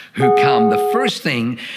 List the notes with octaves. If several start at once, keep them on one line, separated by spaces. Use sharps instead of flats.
G#4 F#5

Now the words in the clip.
who come. The first thing